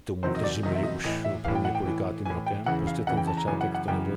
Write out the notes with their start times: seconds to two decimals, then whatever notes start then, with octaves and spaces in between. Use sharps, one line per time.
0.23 E2 C3 D#3 F#3 C5
0.35 D#5
0.44 D5
0.63 E2 C3 D#3 F#3 D#5
0.75 E5
0.83 D#5
1.04 A2 E3 D#5
1.24 E5
1.44 A2 E3 F5
1.55 G5
1.65 F#5
1.75 G5
1.85 A2 E3
2.25 A2 E3 G#5
2.46 G5
2.66 E2 C#3 E3 F#5
2.87 F5
3.07 E2 C#3 E3 F#5
3.17 G5
3.27 A5
3.37 A#5
3.47 F#2 C#3 E3 G#5
3.61 F#5
3.75 F#5
3.88 F#2 C#3 E3 G5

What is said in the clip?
tomu držíme ji už opravdu několikátým rokem. Prostě ten začátek to nebylo